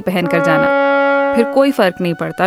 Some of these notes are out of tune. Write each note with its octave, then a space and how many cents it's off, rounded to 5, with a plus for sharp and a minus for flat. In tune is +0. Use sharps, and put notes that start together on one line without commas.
C#4 +10